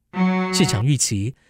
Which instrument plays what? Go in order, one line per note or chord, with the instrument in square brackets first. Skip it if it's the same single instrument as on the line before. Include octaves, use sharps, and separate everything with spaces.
[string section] F#3